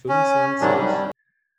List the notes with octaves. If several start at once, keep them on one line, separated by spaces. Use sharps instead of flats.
C#4
G#2 C3 D#3 F#3 G3 D4
G3